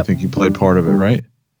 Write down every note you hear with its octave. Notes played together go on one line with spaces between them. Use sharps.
C3
G3 D4
C3
G3 D4